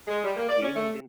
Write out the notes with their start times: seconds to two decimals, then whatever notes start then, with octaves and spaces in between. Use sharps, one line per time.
0.08 G#3
0.24 G3
0.37 A#3
0.49 D5
0.62 C#4
0.75 A3